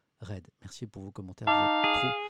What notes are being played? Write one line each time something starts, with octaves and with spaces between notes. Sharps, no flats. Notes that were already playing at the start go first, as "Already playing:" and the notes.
D#4 F5 A5 D6
G#4